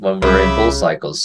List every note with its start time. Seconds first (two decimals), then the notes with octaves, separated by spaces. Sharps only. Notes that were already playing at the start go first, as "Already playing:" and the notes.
0.22 C2 C#3 G3 E5 B5 D6